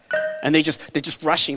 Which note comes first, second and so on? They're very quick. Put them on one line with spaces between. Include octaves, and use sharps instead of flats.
F#6 D#5 G6